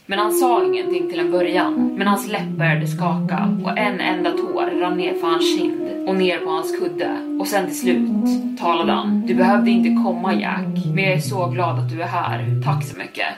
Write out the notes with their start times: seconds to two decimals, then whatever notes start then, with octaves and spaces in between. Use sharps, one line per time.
0.16 F4
0.55 F#4
0.76 F4
1.16 F4
1.36 D#4
1.56 D#4
1.76 B3
2.03 G#3
2.17 F#3
2.37 F3
2.57 D#3
2.98 F3
3.27 F#3
3.38 G#3
3.58 F#3
3.78 B3
3.98 D#4
4.19 F4
4.31 F#4
4.46 F4
4.58 F4
4.73 D#4
4.86 F4
4.99 F#4
5.20 F4
5.40 D#4
5.60 F4
5.80 D#4
6.40 F#4
6.61 F4
6.81 F4
7.01 D4
7.82 B3
7.95 A#3
8.09 G#3
8.22 B3
8.63 F4
8.82 G#3
9.03 G#3
9.22 A#3
9.34 B3
9.43 A#3
10.24 G#3
10.44 F#3
10.56 F#3
10.65 F3
10.84 D#3
11.04 D3
11.24 B2
12.25 A#2
12.45 B2
12.66 D3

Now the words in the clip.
Men han sa ingenting till en början. Men hans läpp började skaka och en enda tår rann ner för hans kind och ner på hans kudde och sen till slut talade han. Du behövde inte komma Jack, men jag är så glad att du är här. Tack så mycket.